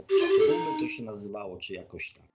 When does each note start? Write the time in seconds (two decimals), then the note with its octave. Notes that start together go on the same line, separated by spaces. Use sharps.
0.09 G4
0.19 F4
0.29 G4
0.39 A4
0.49 D#4